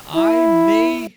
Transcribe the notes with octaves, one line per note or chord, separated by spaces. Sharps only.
E4